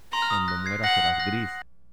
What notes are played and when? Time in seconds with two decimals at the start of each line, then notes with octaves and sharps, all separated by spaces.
0.13 A#5 C6
0.22 F6
0.30 D#6
0.48 F#6 A#6
0.66 G#6 C7
0.84 F#5 F#6 A#6
1.20 F#6 A#6